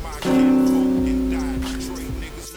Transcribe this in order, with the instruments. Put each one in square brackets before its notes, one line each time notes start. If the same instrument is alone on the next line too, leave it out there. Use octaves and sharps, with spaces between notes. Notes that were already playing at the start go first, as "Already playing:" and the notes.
[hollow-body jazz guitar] F#3 C4 D4